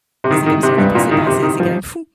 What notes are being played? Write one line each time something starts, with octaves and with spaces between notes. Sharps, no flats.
C3
D#3
D#3
C3
G2
A#2
D#3
C3
D#3
F3